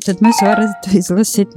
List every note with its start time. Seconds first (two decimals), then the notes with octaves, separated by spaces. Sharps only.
0.24 A#5
0.31 A5
0.38 G5
0.45 F5
0.52 F6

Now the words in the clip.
tad mēs varam izlasīt